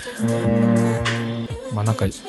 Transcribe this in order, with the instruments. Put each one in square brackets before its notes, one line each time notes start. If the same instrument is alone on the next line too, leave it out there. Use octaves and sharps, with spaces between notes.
[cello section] A#2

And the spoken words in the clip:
うん。まあ、なんかい